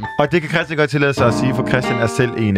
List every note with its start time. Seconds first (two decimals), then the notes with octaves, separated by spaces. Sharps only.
0.03 A5 A6
1.01 D#7
1.17 A#1 A#2 D3 G#3 A3
1.83 A#3 G4 C7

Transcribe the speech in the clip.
Nej, Og det kan Christian godt tillade sig at sige, for Christian er selv en